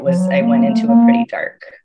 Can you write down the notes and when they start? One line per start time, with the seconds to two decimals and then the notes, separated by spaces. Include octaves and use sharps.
0.06 F3
0.19 F#3
0.41 A#3
0.64 A3
0.88 A#3